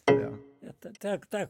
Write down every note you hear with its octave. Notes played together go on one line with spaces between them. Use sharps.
C#3